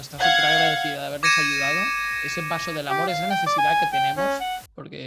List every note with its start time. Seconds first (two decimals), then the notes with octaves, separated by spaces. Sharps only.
0.20 F5 F#5 G#6
1.23 D6 G#6 A#6 C#7 D#7 E7
2.90 G4
3.08 F5
3.30 G5
3.47 D5
3.58 G#5
3.93 G5
4.18 C#4
4.41 F#5